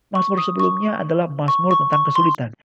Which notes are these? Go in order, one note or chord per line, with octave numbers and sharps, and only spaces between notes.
C#6
D#6
C#6
C#6
C#6
C#6
C6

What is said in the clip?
Mazmur sebelumnya adalah Mazmur tentang kesulitan.